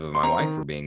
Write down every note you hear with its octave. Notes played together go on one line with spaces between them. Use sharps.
C6
C4 A#5
D#3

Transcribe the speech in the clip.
of my wife for being